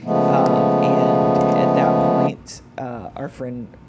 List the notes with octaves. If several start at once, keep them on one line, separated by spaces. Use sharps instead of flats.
C#3 F3 G#3 A3 B3